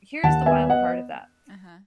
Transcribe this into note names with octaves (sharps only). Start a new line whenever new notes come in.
D#2 F#5 A5
B3 E5 G#5
D#5 F#5